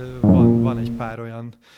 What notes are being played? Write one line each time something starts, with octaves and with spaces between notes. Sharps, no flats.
G#2
F#2
F2
A#2